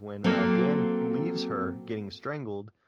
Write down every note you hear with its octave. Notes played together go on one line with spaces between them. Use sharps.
F#3 A#3 C4 A4 G5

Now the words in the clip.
when uh, Dan leaves her getting strangled